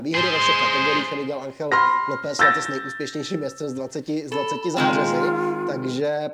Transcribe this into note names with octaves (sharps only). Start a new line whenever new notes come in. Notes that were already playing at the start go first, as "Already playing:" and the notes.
G#4 C5 C6
B5 C6 F6 A#6
E6 G6 A6 A#6
A4 B5
D#3 G#3 C4 F4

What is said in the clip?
výhry ve všech kategoriích, je Miguel Angel López letos nejúspěšnějším jezdcem z 20, z 20 zářezy, takže